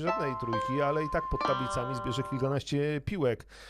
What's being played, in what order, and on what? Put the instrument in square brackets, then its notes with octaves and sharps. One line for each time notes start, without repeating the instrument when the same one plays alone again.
[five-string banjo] E5 A5 [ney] C6
[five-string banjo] C5
G3 D5